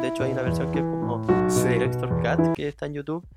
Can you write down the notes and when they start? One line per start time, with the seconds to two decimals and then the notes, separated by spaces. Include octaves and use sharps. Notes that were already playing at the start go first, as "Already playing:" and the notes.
Already playing: E4
0.19 B2
0.47 E2
0.74 E3
1.02 A2
1.29 B1 F#4
1.56 B2
1.84 B2
2.11 E2
2.38 E3 E4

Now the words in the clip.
De hecho, hay una versión que es como. Director Cut, que está en YouTube.